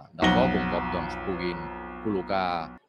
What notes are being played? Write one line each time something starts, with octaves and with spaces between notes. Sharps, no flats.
B1 F2 F#5 A#6 G7